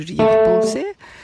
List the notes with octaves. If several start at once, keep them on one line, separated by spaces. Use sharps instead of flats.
A3